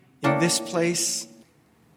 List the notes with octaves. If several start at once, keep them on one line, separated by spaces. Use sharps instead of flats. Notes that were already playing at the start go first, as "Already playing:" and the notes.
A3 A#3 D4 E4 C#5 G5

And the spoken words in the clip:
in this place,